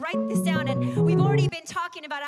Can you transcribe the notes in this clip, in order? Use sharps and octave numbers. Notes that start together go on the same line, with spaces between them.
A3 C#5
F#3
B2 C#5
C#5
B2
E3 G#4
F#4
C#3
A4